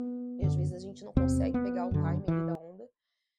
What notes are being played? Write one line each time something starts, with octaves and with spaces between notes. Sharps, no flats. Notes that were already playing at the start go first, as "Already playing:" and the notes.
Already playing: B3
F#2 D3
E2 C3 C4
B3
F#2 D3
E3